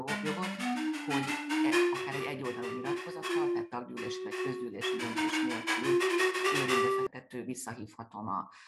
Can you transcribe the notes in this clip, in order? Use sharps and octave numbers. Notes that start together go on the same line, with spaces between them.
G#3
G3
G3
B3
D#4
D4
C#4
C#4
D4
D#4
F4
F#4
G4
F#4
G4
F4
F#4
F#4
F4
F#4
F#4
F#4
E4
D#4
E4
D#4
E4
E4
F4
F#4
F4
F#4
F#4
G4
F#4
G4